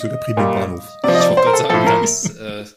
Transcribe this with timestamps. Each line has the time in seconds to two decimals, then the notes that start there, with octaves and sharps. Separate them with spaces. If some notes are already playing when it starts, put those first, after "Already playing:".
Already playing: D#5
0.37 A#2 G3
1.04 C3 F3 D5
1.15 D#5
1.20 D5
1.37 C5
1.46 A#4
1.53 A4
1.69 A2 F3 A4
1.86 A#4